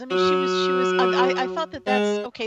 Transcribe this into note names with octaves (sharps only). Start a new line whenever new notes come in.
F#3
G#3